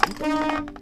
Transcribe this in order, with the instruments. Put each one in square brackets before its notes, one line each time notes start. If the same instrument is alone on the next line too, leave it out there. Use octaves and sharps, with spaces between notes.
[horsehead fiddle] D4 [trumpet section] D#4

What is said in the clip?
と。